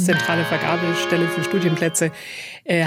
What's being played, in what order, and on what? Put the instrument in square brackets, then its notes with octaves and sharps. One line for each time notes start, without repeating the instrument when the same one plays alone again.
[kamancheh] G#3 C#5 [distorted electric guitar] F4 A#5 [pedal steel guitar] G6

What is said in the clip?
mhm. Zentrale Vergabestelle für Studienplätze, äh,